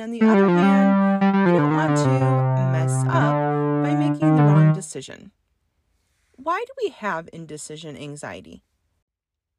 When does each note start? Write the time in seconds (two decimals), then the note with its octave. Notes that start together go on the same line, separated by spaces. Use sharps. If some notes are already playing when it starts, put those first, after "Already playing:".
0.21 A3
0.34 G3
0.48 F3
0.63 G3
1.21 G3
1.33 G3
1.46 F3
1.58 D3
1.71 D#3
1.88 D3
2.04 C3
2.21 C3
3.13 C3
3.21 D3
4.22 D#3
4.38 D3
4.55 D#3